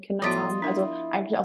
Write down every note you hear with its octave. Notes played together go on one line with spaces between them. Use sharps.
A2 F3 B3 F4 F#4 D#5
D4 E4 A#4